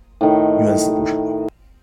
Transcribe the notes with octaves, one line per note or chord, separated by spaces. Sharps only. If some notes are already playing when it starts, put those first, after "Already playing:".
A2 D#3